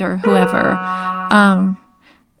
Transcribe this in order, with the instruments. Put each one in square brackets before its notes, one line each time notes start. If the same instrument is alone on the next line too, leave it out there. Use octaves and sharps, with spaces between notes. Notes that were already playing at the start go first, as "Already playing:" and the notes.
[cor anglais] F#3 [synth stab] A#4 B4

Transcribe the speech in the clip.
or whoever." Um,